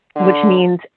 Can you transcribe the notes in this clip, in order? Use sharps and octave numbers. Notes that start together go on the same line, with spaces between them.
D3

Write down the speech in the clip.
which means